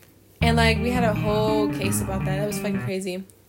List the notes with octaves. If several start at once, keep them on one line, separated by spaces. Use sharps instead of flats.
D#2
G3
A#1
D#3
B1
D4
C#3
G#2
C2
D3
G3
B2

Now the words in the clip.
and like we had a whole case about that. That was fucking crazy.